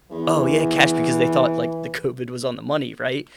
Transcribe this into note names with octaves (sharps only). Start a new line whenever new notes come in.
E2 E3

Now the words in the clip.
oh yeah, cash because they thought like the COVID was on the money, right?